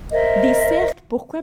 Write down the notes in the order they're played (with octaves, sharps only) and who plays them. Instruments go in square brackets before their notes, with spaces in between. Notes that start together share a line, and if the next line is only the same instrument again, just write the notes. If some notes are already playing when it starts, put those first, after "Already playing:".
[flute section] A#4 C5 D#5 E5